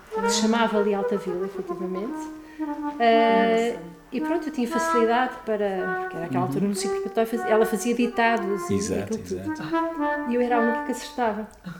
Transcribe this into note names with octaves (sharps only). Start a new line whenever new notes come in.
A4
A#4
A4
A4
A#4
B4
A4
G#4
G4
F#4
F4
F4
F4
D#4
D#4
D4
D4
D4
D#4
E4
F#4
F#4
G4
F#4
G#4
G4
F#4
F4
D#4
E4
D4
D4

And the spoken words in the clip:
ah. que se chamava Li Alta Vila, efetivamente. Uh, e pronto, eu tinha facilidade para. Porque era aquela uhum. altura no ciclo preparatório, ela fazia ditados exato, e exato. tudo. E eu era a única que acertava.